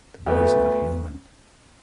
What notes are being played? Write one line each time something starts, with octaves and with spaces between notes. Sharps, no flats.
D2 A3 B3